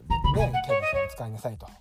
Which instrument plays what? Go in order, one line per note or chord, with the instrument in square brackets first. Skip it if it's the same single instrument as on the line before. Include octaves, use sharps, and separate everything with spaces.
[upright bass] D#3 [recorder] A#5
[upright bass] C#3 [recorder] B5
[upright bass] A#2
[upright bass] B2 [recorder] G#5
[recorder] F#5
C#5
D#5
C#5